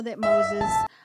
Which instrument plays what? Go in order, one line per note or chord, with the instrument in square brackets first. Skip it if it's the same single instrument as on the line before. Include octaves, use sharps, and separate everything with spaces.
[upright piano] E5
[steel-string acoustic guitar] A5